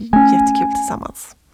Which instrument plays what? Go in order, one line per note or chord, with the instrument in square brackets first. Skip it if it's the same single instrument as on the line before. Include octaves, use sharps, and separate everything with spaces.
[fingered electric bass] A3 C#4 [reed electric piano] G#5